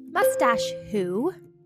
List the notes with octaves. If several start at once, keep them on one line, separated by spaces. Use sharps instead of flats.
C5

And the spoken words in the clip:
Mustache who?